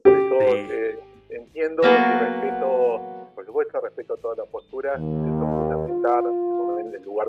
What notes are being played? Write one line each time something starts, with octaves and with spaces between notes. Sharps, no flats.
G4
F#3 A#3 B3 G#4
D#2
F4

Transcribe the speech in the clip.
Por eso eh, entiendo y respeto por supuesto, respeto todas las posturas, intento fundamentar el momento, el lugar